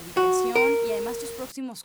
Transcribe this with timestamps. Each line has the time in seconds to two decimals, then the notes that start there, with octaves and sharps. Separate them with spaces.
0.17 F#4
0.56 A#4